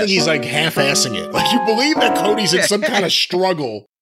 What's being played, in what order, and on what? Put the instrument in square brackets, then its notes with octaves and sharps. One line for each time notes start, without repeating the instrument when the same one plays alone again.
[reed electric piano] A#3 F#4 D5
[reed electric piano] G#3 F#4 D#6 [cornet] D5
[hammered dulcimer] C5 A5 [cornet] G#5
[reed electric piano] C#4 D4 C5 [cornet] E4 [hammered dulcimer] A#4 F#5